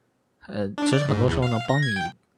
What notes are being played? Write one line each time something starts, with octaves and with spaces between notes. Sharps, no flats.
D4
D5
G#2
E2
F5
A#6
G#6
G5